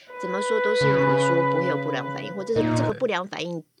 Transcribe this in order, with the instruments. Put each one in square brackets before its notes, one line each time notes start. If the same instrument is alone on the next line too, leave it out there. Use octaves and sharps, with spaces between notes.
[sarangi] B4
[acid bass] C#3
[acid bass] A#2 [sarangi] D#4